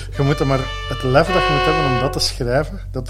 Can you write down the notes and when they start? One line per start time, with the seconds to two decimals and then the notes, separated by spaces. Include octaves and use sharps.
0.17 D5
1.27 F#4 C5